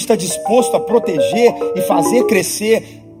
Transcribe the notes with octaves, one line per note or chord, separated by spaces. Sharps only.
A#4
D#5
G5
A#4
A#4
D#5
A#4
C#5
F5
A5
A#4
C#5
D4
F4
G#4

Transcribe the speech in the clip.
está disposto a proteger e fazer crescer